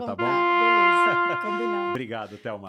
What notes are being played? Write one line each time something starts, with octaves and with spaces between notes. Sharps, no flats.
F4
F4